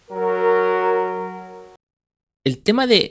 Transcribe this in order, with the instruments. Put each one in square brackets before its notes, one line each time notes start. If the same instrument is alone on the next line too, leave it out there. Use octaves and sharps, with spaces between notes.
[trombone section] F#3 F#4 A#4